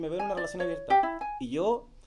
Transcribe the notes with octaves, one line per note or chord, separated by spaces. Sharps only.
G#5
D5
C#5
G4
E4
G#5